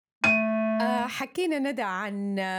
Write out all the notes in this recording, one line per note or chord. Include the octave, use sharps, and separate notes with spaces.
A3 D#7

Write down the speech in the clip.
حكينا ندى عن